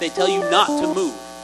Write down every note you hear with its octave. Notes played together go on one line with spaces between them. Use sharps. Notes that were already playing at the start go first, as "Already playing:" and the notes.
G4
D5
D4
D#4